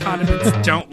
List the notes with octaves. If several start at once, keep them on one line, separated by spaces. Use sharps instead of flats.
F3
F#3
A2
G#2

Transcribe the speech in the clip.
help. condiments don't